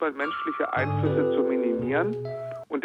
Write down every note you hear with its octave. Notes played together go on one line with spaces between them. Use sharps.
C#6 D6 E6 F6
G#2 D3 D5 G#5 D#6
C4 F4 G4 A4 B4 D5
B2 G#4
E5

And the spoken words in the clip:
man menschliche Einflüsse zu minimieren. Und